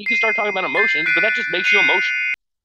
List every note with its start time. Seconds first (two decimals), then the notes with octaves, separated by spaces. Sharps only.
0.06 C7 D#7
0.75 G6 A6 C7
1.06 F#6 B6 C7 D7 D#7
1.64 C7 C#7 D#7 F7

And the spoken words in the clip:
You can start talking about emotions, but that just makes you emotional,